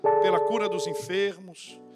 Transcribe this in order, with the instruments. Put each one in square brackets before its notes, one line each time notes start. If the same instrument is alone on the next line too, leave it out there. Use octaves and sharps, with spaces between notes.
[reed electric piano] G#4 A4 D5 A5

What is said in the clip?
pela cura dos enfermos,